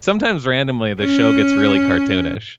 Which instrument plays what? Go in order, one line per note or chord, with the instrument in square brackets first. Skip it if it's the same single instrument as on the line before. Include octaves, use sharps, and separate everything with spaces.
[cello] C#4